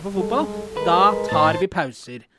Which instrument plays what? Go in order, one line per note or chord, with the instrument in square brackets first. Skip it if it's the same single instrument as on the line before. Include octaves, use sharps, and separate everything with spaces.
[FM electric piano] G3 A4 [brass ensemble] G#3
[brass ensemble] G#3 A#4 [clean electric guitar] B4
[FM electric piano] A2 A6 [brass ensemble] D#4 [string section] C5 A5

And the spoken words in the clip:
for fotball, da tar vi pauser.